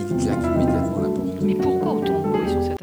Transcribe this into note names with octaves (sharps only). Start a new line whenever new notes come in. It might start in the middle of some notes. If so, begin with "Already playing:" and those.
Already playing: F4
E2 C3 F3
E1 F4
E4
E2 C3 F3 D#4
F4
F#2 E4
D3 F#3 A3
F#2
D3 F#3 A3
F#2 F#4
D3 F#3 A3
F#2 G4
D3 F#3 A3 A4
G#4
E1 G4